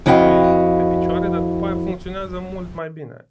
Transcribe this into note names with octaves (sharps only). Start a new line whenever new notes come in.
F2 E4 F#4 D#5 F5 G5